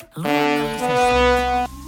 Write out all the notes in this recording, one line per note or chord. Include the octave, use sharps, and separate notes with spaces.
D3
B3